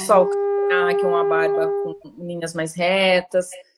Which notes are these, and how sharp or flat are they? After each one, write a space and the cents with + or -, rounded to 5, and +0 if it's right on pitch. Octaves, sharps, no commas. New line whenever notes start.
G4 +40